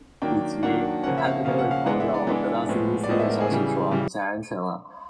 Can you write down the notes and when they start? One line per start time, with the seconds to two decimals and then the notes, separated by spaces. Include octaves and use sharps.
0.22 D#3 F#3 A#3 D4 G5
0.63 D#3 F#3 A#3 D4 F#5
1.03 C#3 F3 A#3 C#4 F#5
1.18 E5
1.25 F5
1.45 C#3 F3 A#3 C#4 F5
1.59 F#5
1.71 F5
1.86 E3 G#3 B3 D4 F#5
2.00 E5
2.14 D5
2.27 E3 G#3 B3 D4
2.69 A2 F3 G#3 B3
3.04 D5
3.09 A2 F3 G#3 B3 D#5
3.19 E5
3.30 A#4
3.40 G#4
3.51 C#3 E3 G3
3.91 C#3 E3 G3